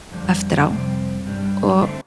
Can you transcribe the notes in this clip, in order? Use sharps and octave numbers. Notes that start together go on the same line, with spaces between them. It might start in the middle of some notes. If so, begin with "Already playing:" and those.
F2 D3 G3
F2 C3 G3 C4
G2 G3 D4
D3 A3 C4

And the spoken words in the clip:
eftir á. Og